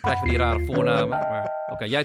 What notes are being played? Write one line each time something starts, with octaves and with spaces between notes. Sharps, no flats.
F#2 F#5 B5
D#2 F4 C7
D#3 C#4 D4 B4 C#5
D#5 E5 G5 A5 F6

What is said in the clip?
krijgen we die rare voornamen. Maar oké, jij